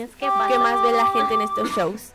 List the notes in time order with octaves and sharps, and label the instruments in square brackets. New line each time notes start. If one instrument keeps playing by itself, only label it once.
[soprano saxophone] G4 [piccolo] D6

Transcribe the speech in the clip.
¿qué pasa? qué más ve la gente en estos shows?